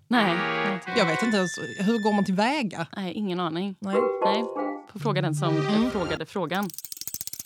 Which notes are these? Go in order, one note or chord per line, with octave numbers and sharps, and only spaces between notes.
E3 A#3 G4 G#4 A#4 C#5
F#4 B4 C5
A6
F#4 G4 A#4 B4 G5
F4 G4 C5 D#5 A5 C6
D4 G#4 C5 F5 G5
D3
G4 D#5
C2 F2 F6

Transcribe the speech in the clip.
Nej, det har inte jag. Jag vet inte ens, hur går man tillväga? Nej, ingen aning. Nej. Nej. Får fråga den som eh, Mm. frågade frågan.